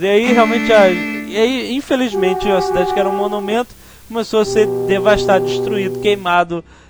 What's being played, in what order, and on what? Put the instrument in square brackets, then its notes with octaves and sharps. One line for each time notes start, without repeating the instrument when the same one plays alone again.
[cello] A3 D4
[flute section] F#4 G4 G#5
[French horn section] B2 G4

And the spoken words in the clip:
E aí realmente a, e aí, infelizmente a cidade que era um monumento começou a ser devastado, destruído, queimado,